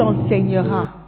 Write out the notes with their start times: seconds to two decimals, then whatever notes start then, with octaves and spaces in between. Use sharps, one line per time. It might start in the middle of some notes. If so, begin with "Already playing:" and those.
Already playing: C2 A#2 F#3
0.20 C2 A#2 F#3
0.60 A2 E3 A3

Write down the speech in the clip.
enseignera